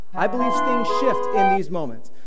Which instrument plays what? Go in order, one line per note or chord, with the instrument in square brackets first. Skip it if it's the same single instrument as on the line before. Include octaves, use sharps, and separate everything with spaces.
[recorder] F#3
[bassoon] E3 [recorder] A#3 [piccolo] C6
[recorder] D4
[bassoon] B3 [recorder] G#4
[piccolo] G5